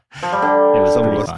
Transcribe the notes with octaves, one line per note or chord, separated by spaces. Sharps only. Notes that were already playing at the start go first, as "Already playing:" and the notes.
F3
G3
D3